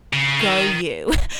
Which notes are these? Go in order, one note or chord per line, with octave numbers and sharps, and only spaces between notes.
C#3
D#3